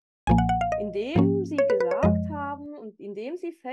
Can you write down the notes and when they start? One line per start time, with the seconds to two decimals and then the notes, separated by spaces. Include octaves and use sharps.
0.27 B1 A#2 F3 A#3 G#5
0.38 F#5
0.49 F#5
0.61 F5
0.72 D#5
1.15 G#2 F3 A#3 C#4
1.58 C#5
1.70 B4
1.80 B4
1.91 C#5
2.03 F#2 F3 G#3 D#5